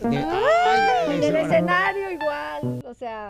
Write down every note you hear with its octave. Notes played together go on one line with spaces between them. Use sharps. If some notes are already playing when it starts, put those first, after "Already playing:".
A#3
G5
A4
A4
B4
D4
F3
C#5
A5
A5
B2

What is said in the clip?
de- ay, Alex, el ahora. escenario igual, o sea.